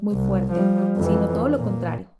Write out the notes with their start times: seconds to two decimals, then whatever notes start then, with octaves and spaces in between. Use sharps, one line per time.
0.12 C2
0.52 F3 G3
0.96 F2 E3
1.56 A#2 A#3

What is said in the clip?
muy fuerte, sino todo lo contrario.